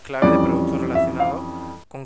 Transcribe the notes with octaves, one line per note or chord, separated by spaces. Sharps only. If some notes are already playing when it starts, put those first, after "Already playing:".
F2 E3 G3 C#4 D5
E5
F5